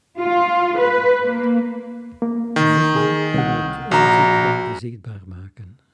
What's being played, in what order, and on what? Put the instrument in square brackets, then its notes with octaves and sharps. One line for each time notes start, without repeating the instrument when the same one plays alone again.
[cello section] F4
B4
A#3
[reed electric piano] A#3
[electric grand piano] D#3
[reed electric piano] G#4
C2 F#5
[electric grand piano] A#1 A#5 [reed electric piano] F#4